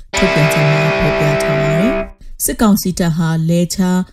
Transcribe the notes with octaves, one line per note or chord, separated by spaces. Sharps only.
G3 E4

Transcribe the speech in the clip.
ထုတ်ပြန်ချက်မှာဖော်ပြထားပါတယ်။စစ်ကောင်စီတပ်ဟာလဲချာ